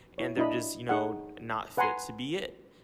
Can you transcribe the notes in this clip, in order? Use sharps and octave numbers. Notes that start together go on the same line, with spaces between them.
E4 C#5
D4 E4 D#5 B5
D#4 G#4 F#5
B4 F#5 G#5 A#5 C6